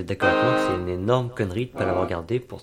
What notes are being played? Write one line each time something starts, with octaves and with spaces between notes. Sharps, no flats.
D#3 G#3 C4 D#4
F2 C#3 E3 G3 A#3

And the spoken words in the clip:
êtes d'accord avec moi que c'est une énorme connerie de ne pas l'avoir gardé pour